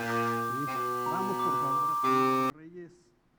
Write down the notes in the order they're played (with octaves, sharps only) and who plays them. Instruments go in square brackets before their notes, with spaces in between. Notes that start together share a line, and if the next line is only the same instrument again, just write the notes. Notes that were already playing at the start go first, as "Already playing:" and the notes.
Already playing: [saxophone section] A#2 [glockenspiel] G6
[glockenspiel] D6
D6
[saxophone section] C3
[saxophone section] B2 [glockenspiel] D6
[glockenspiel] A#5
D6
D6
[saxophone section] C3 [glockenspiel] D6